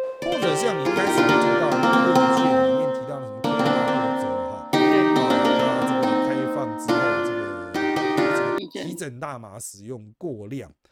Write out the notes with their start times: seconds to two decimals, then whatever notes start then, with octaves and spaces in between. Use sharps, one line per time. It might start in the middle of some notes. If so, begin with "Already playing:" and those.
Already playing: C5
0.22 D5
0.32 C5
0.42 G4 A#4
0.85 F4 G#4
0.96 G4 A#4
1.07 D#4 G4
1.18 D4 F4
1.29 A#3 D4
1.72 C4
1.83 A#3
1.93 C4
2.15 C4
2.37 C4
3.44 A#3 D4
3.59 C4
3.65 A#3 D4
3.88 C4
4.73 D#4 G4
5.16 C4 D#4
5.30 A#3 D4
5.45 A#3 D4
5.59 C4
5.82 C4
6.03 C4 D#4
6.88 D4 F4
7.74 D#4 G4
7.96 D#4 G4
8.17 D4 F4